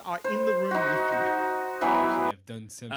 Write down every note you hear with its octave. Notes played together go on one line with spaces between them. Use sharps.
C5
D#4 F#4
F#4
E3 F#3 B3 G4